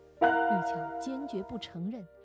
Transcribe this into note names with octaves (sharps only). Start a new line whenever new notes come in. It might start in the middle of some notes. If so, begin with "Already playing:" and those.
E4 A#4 F5 F#5 A#5 F#6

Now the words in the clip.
绿俏坚决不承认，